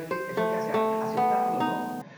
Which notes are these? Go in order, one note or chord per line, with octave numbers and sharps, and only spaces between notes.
C5
A3
A3
B3
D#4